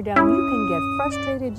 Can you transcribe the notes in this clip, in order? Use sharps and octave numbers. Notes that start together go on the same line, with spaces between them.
C#4 E4 D#6
D5